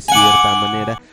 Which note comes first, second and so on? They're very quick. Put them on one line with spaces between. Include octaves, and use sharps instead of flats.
G#5 F#5 D6